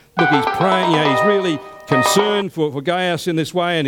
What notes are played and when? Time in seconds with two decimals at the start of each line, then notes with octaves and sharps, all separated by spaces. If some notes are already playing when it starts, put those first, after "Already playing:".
0.18 G4 F#5
0.33 A4
0.47 G4
0.61 F#4 E5
0.72 E4
0.83 D#4
0.94 B3
1.04 G3 D#5
1.91 F#3 D#5
2.06 G3
2.19 F#3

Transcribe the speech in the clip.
Look, he's praying, you know, he's really concerned for, for Gaius in this way, and